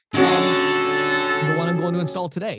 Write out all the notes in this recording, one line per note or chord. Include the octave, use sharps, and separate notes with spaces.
D#1 D3 G#3 C#4 F#4 A4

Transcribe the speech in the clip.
Um, the one I'm going to install today.